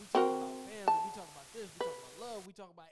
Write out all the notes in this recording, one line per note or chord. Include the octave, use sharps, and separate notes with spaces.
C4 F#4 A#4
A5
B4